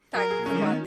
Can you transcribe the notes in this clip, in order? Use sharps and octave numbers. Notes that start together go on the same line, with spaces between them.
F#3 A#4
G#4
C#4
D#3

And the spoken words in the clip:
tak, dokładnie.